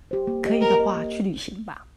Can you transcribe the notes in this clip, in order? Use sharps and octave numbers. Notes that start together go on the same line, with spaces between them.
G4 C5
A#3
G4 D#5
A#3 A#4
G4 D#5
A#3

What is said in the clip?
可以的话去旅行吧。